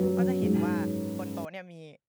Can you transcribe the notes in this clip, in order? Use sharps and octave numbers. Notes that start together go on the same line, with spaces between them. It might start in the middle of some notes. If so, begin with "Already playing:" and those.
Already playing: F#2 F#3 B4
F#2
G#2